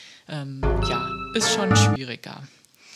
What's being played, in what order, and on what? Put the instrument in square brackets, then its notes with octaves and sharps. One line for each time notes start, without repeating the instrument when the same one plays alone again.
[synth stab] G#1 [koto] C3 F#3
[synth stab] E6
[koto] A3 A#3 A4
[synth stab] G#2 [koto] D4